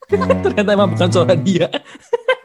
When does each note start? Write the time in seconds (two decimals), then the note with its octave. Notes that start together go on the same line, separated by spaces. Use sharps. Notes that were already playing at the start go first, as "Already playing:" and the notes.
0.11 F#2
0.78 A2
1.11 B2